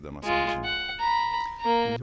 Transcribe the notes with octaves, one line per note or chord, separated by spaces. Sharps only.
G#3 F4
F#5
A#5 B5
A#3 A#5